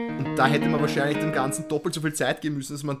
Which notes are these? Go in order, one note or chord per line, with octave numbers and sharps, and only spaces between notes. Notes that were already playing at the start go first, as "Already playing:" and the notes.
Already playing: A#3
D#3
D#3
A#3
A#3 C#4
D#3
D#3
G#3 D#4
G#3